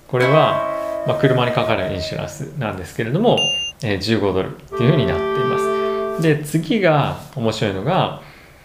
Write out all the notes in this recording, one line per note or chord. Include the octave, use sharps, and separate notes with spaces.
C#4 E4 C5 D#5
F7
A3 G4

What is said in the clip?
これは、まあ、車にかかるインシュランスなんですけれども、えー15ドルっていうふうになっています。で、次が面白いのが、